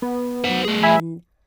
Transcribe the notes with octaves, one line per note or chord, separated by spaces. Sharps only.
B3
C5 F#5
A3 G#4
E5 G#5 B5